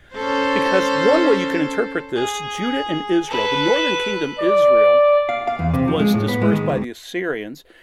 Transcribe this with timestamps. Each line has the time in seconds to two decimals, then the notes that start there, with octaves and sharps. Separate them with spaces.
0.14 C#4 A4 C5
2.16 G#4
3.28 A4 B4
4.39 D5
5.29 F5
5.47 F5
5.59 E2
5.74 C3
5.88 F3
5.99 G#3
6.14 A2
6.28 B3
6.42 G#3
6.53 D#3
6.69 C#2